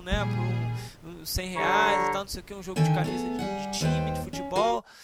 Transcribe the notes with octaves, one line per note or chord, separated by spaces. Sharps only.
A#1 A#2 D#3 G3 G#4
D3 G3 C#5 A#5
D3 D#3 A4 G5 G#5
A3 B3 G#4
G3 G#4 F#5
D#2 B4 C5 G5
C#4
F#4 A#4 F5 G#5